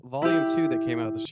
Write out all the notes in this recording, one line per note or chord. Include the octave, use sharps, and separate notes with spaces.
E4 G4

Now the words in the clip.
volume two that came out this